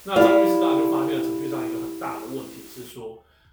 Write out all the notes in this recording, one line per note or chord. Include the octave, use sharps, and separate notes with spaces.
E4 G4 D5 F5